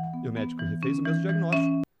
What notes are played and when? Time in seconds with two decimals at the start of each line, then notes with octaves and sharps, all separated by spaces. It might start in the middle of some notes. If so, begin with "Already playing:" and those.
Already playing: E3 F#5
0.13 B3
0.37 B3
0.59 E3
0.83 C#4
1.05 E3
1.29 E3
1.52 C#4 E5